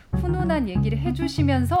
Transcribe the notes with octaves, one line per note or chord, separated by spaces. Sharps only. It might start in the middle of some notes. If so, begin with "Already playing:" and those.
C#2 C#3 F#3
D#3
D#3
F#3
C#2 C#3 G#3
B3
C#4
F#2 C#3